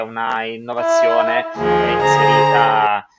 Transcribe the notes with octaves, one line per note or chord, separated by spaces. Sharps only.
E4
D#2 F3 G#3 G#4
D3 C5 A#5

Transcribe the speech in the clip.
una innovazione inserita